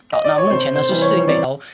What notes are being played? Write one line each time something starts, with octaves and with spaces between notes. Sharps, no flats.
D#5
D5
C#5
C3 C5
C5
E3 G3
C#5
C3 D5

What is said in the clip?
好，那目前呢是士林北投